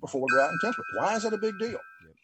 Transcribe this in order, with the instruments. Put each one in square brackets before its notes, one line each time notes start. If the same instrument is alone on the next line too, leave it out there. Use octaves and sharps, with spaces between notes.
[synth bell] E6 F#6 G6 D#7